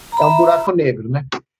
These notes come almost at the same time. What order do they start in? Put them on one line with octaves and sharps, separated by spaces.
A#5 B5 E5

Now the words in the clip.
É um buraco negro, né?